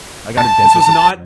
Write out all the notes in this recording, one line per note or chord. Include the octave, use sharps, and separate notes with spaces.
A5